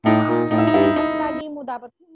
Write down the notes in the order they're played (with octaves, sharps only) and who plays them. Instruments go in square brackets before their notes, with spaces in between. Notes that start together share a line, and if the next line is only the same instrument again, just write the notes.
[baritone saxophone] A2 [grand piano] D#4
[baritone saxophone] A#2
[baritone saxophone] A2 [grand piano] D#4
[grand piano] E4
D#4
[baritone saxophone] G2 [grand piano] E4
[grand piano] D#4
D#4